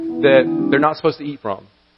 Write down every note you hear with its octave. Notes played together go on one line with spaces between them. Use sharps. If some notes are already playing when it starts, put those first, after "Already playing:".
Already playing: E4
B3
E3
E3 D4
G3 C4